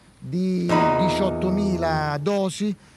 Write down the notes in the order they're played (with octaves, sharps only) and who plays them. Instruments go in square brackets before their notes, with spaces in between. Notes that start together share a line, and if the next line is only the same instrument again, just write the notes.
[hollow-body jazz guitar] E2 A#2 D#4 B5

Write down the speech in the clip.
di 18.000 dosi